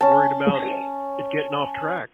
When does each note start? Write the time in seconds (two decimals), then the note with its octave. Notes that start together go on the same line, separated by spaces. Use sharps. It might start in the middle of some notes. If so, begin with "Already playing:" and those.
0.01 C#4 A5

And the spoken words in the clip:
worrying about it getting off track.